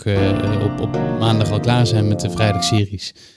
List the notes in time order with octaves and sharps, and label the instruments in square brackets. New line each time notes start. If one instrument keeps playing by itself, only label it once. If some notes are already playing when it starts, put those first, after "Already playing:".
[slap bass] A1 [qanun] A#3 F#4 [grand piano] C4 D4 E4
[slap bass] F1 [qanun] A#5
[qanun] D#3 F#3 A#3
[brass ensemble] G1 F2 [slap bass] D3 [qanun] G4 D#5
[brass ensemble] F2
[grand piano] F5 D6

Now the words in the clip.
eh, op, op maandag al klaar zijn met de vrijdagseries.